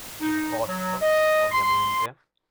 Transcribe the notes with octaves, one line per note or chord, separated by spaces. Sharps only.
D#4
F#3
D#5
C6